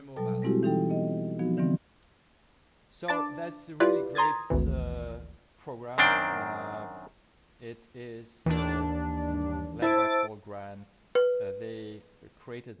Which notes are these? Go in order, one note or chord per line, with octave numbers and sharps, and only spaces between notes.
B2 F#3 G3 A4 G5 A5
G3 G#3 C4 E4 F#4 G4
E3 D#4 A4 G5
B3 D#5
F3 B3 C4 D#4 F#4
D3 E3 G3 B3 C4
D4 A5 D6 A6
E4 F4 G4 B4 D5
A#5 C6 D#6 G#6 A6
G#1 D2 E3
F#2 D#3 C4 D4 G5
D#2 E3 D4
E4 C5 A5 E6 A6 D7
B4